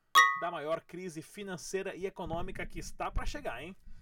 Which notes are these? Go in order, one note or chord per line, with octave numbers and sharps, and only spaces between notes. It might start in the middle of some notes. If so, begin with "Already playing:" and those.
C#6 D#6 A#6 B6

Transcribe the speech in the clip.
da maior crise financeira e econômica que está para chegar, hein?